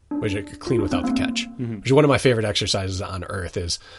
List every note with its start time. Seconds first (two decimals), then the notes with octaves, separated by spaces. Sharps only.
0.11 D4
0.67 F4
0.79 D4
0.91 C4
1.04 A#3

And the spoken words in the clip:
which are clean without the catch. Mm-hmm. Which is one of my favorite exercises on earth is